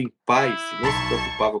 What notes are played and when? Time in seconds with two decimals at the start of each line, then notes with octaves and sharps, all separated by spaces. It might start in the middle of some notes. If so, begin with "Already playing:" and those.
0.35 E4
0.83 B1 A5 C#6